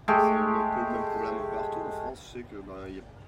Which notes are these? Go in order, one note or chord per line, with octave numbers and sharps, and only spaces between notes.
G#3 A3 G4